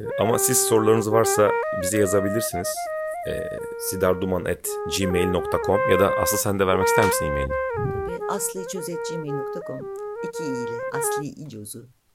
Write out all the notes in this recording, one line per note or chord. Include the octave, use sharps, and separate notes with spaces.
A#4
C#5
F5
G4
G4
G4
G#4
A#4
D#5
C#5
C#5
D#5
F5
D#5
F5
D#5
F5
D#5
A#4
G#4
C5
G4
G#4
G4
G#4
A#4
G#4
C5
C5
G#4
A#4
C5
C5
A#4
G#4
G4
A#4
G#4
A#4
A#4
C5
G#4
A#4
A#4
G#4
D#5
G4
G#4
A#4
A#4
C5
A#4
G#4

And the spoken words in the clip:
ama siz sorularınız varsa bize yazabilirsiniz. Ee, sidarduman.gmail.com ya da Aslı sen de vermek ister misin e-mailini? Tabii aslıiçözetgmail.com iki i ile Aslı İcozu.